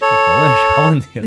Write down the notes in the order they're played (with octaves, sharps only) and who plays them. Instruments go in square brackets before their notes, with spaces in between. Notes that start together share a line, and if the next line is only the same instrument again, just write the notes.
[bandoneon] A4 C#5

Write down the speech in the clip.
我问啥问题了？